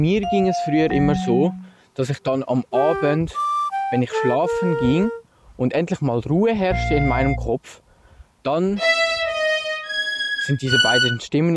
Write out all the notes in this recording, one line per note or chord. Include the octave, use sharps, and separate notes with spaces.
F5
F#3
G4
D6
G5
A4
A#4
A#1 F5
E5
D#5
G#6
F#6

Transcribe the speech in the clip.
mir ging es früher immer so, dass ich dann am Abend, wenn ich schlafen ging und endlich mal Ruhe herrschte in meinem Kopf, dann sind diese beiden Stimmen